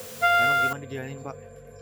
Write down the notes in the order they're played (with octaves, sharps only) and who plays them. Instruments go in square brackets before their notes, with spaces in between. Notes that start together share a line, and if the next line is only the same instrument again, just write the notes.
[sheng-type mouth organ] F5